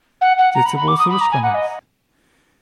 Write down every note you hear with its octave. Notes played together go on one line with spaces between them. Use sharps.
F#5
F#5
A#5
B5
B5
D6
D#6
B5
A#5
G#5
F#5
D#5